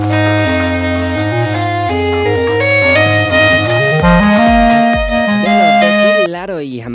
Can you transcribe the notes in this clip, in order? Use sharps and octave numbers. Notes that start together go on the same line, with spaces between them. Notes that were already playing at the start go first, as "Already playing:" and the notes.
Already playing: G#2
D#4
F2
D#4
G#2
A#2
G#2
F4
F2 G#4
G#2 A#4
F2
G#2
C#5
F2
G#2 D#5
G#2
F2 D#5
G#2
F2
G#2
A#2 D#5
C#3
D#3
F3 D#5
G#3
A#3
A#3 D#5
G#3
G#3 F5
D#5